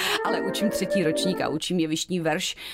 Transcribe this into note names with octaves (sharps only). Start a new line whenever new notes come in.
G#4
A4
A#3 C#4 E4 G4 A#4
C5
D5
C#5
C#5
D5
A#3 C#4 E4 G4 D5
A#4
A4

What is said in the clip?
Ale učím třetí ročník a učím je dnešní verš